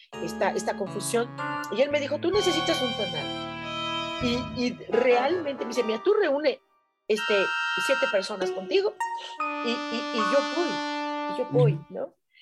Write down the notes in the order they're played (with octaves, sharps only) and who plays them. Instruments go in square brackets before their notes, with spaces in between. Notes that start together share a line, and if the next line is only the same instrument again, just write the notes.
[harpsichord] D2 A#5 D#6 [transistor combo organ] G#4
[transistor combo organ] C#3 [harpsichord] E3
[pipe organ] D4 F6 [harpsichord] C5
[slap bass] A2
[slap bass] D#1 [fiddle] C5 G5 [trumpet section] C#5 F#5 C#6
[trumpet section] E4
[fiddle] D#5
[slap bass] G#1 D2 G2
[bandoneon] C4 E4 G#4 F5 F#5 G#5
G#3 A3 C4 C#4 D5
G#2 C3 C#5 D5
B4
D4 E4 F#4 G4 A4
G4 D#5 A#5 D6
[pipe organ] A#5 E6 F6 G6
[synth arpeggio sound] F#4
A#5
[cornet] D4 [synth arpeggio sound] D#6 D#7
[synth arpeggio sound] C#6 D#6 F#6